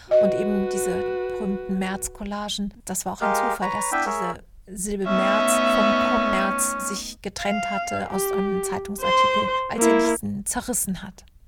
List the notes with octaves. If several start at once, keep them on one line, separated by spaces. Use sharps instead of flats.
F#4 B4 D#5
G#3 G4 A#4 D#5 F5
B4 C#5 A#5
B3 D4 E4 B4 E5 G5
G#4 A#4 C#5 E5
A3 B3 C#4 D#4 E5
F5
G4
C5 C6
A#3 E4